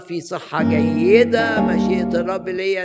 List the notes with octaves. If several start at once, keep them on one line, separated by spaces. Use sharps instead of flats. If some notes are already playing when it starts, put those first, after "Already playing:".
G2 E3 A#3 C#4
C#4 D#4 C#5 D#5 F5
D2 G3 A#3 C#5 G#5 A5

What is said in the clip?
في صحة جيدة. مشيئة الرب ليا